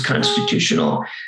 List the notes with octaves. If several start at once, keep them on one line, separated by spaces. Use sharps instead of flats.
G#4